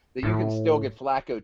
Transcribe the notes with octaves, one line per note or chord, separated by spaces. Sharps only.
A2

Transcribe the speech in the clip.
that you can still get Flacco